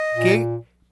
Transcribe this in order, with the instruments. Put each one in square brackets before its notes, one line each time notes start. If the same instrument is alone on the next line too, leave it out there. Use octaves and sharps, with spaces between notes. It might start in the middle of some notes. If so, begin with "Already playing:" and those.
Already playing: [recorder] D#5
[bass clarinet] A#2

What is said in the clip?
qué